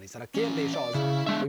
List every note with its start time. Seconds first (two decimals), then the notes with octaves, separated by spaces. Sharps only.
0.35 E3 C#4
0.74 D5
0.94 C#3 E4
1.27 G#3 D4 E5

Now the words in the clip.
Hiszen a kérdés az, hogy